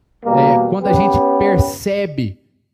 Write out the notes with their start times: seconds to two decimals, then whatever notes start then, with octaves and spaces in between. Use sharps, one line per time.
0.25 E2 B2 G3 A#3
0.82 B3 C#4 G4 B4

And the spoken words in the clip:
é, quando a gente percebe